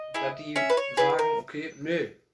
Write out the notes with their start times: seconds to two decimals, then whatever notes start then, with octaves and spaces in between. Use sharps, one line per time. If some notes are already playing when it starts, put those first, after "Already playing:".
Already playing: D#5
0.14 E4 G#4
0.56 C#4 E5
0.70 B4
0.77 C#5
0.97 E4 G#4 B4
1.19 A#4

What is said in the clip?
dass die sagen, okay, nee,